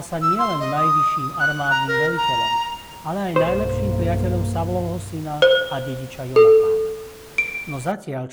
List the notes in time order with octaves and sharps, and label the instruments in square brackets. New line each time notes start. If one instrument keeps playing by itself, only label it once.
[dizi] E6
C6
D#5
D#6
F#6
A#5
A#4
A#5
[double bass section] B1 G2 A#3 [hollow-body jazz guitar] C5
[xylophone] C5
A4
D7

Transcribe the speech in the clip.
sa nielen najvyšším armádnym veliteľom, ale aj najlepším priateľom Savlovho syna a dediča Jonatána. No zatiaľ,